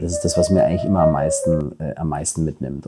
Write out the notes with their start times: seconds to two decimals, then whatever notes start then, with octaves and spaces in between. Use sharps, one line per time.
0.12 D5
0.33 D#5
0.55 D#5
0.76 E5
0.98 D#5
1.19 C#5
1.41 C5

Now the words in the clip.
Das ist das, was mir eigentlich immer am meisten, äh, am meisten mitnimmt.